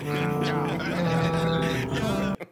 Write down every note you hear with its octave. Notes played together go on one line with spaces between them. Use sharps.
G1 D3
F2
A#3
E3
G1
F2
F3
E1 E3
D2
G3
C3
E1
D2
A3
C2 G3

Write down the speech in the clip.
hm, ja. ja,